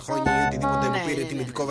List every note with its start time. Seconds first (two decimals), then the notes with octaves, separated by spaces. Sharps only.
0.09 D#4
0.26 C#2 F#5 A5
0.63 C#4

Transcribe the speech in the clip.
χρόνια ή οτιδήποτε Ναι, που πήρε ναι, ναι, τιμητικό ναι.